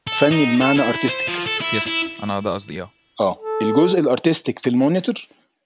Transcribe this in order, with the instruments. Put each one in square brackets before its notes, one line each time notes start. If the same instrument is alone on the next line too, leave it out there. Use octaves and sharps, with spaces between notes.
[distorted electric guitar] A4
D#4
A4
E4
C5
F3
A4
E4
E4
[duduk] A4